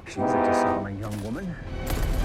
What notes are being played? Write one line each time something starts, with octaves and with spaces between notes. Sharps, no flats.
G#2 B3 D#4 E4 G4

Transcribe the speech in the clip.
She's a disarming young woman.